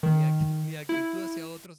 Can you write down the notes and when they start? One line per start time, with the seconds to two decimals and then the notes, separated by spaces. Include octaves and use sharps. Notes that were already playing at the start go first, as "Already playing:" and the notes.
0.03 D#3
0.89 E4